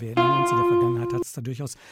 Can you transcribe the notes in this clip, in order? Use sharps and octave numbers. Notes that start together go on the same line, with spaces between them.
F4